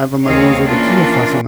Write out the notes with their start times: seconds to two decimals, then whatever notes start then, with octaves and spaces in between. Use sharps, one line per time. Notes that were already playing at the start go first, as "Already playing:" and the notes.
0.24 D2 D#3 C4 G#4 C#5 F5
0.65 E3 A#3 C#4 D4 F4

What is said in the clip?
einfach mal nur so die Kinofassung